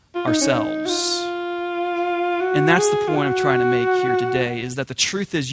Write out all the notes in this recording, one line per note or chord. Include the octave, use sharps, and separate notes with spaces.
F4
D#4
C#4
D#4
F#4
F4
F#4
G#4
F4
F#4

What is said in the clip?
ourselves. And that's the point I'm trying to make here today is that the truth is